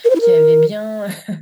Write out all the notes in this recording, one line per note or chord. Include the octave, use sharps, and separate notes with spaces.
A#4
C5
E4
A#4